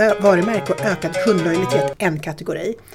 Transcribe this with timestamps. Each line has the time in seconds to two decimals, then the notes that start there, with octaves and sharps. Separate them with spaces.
0.09 G#3
0.25 A2 A3
0.42 G#3
0.54 C#3
0.66 D#3
0.78 C#3
0.90 D#3
1.02 E3
1.14 F#3
1.27 G#3
1.38 A2 A3
1.54 B2 B3
1.70 C#3 C#4